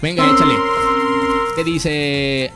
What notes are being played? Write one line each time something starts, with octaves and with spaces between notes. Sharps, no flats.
C4 C#4 A#4 C6 E6